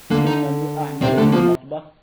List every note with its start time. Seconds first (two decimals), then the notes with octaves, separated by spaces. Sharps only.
0.11 D3 A#3
0.27 D#4
1.02 C3 C4
1.17 D3 A3
1.32 F3 A#3